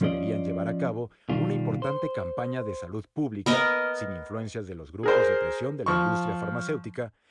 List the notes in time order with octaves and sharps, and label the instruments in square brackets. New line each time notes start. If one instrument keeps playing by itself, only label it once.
[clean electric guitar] F3 C#4 F4 D5 D#5
B2 D#3 G3 F4
C5
[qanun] B3 A#4 D#5
[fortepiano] G#4 A#4 C5
F3 C#6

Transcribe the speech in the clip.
deberían llevar a cabo una importante campaña de salud pública, sin influencias de los grupos de presión de la industria farmacéutica,